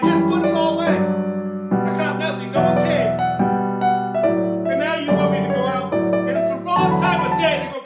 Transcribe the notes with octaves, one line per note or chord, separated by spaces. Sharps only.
F#2 E3 G3 B5
D5
G2 F#3 D5
B2 G3
E2 B2 F#3 E5
D5
E5
F#5
B2 G3 G5
F#5
E5
A2 F#3 D5
E5
F#2 D3 G3 D5
C#5
A2 F#3 D5
D5
E5
E2 D3 F#3 A5
B5
A5
B5
A5